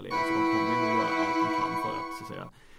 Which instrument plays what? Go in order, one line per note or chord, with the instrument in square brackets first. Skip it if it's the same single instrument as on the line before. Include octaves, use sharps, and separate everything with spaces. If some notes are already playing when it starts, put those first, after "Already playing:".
[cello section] E4 [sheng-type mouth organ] B4 F#5 G5 [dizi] B5 [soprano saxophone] C#6